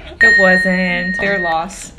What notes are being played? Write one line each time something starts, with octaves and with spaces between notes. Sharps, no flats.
A#6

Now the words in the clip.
It wasn't. Their loss.